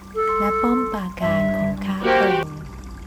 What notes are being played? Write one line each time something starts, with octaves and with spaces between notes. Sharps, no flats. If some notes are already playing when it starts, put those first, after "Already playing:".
A4
G2 E5
A#3 F#4 G4 C5